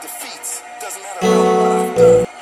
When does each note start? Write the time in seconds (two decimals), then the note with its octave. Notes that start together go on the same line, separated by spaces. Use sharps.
1.22 F#3 A3 B3
1.97 A#1 B4